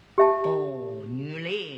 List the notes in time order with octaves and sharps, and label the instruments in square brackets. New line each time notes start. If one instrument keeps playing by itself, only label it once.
[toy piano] G4 E5 A5